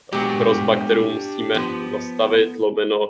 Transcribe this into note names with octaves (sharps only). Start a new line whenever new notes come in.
A#2 F#3 G#3 B3 D4 G4 G5
F3 B3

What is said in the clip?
hrozba, kterou musíme zastavit, lomeno